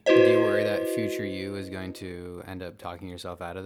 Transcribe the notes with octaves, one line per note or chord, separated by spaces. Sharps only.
E4 F#4 B4 C5 D#5